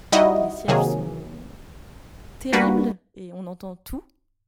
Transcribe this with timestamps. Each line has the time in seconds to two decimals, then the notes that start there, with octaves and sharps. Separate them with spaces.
0.12 G3 D#4 E4 F#4 D#5
0.68 C3 D#3 F#3 A#3 G#4
2.53 G3 A#3 D4 F#4 B4